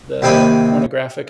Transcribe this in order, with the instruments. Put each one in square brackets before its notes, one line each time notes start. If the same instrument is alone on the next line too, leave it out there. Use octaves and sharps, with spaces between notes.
[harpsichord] D#2 C3 C4 G#5 B5 D#6